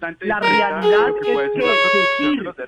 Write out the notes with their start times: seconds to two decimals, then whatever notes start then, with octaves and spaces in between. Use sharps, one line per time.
0.42 A#4
0.82 G#4
1.23 G#4
1.63 C#5